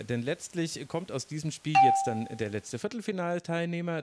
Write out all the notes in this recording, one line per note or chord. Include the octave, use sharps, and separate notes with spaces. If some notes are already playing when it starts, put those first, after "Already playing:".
G5